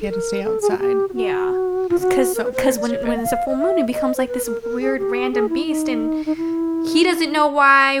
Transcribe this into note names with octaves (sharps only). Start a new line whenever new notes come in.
A4
A#4
A4
G#4
F#4
G4
G4
F#4
F4
F#4
A#4
B4
C5
D5
C#5
D#5
F#5
F5
D#5
E5
E5
D#5
C5
B4
A#4
A#4
G#4
G4
G#4
E4
D#4
D#4
E4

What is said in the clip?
He had to stay outside. Yeah. Because So because fucking when, stupid. when it's a full moon, he becomes like this weird random beast, and he doesn't know why.